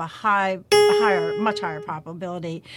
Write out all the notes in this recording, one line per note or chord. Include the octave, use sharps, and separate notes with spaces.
G#4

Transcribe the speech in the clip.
a high higher, much higher probability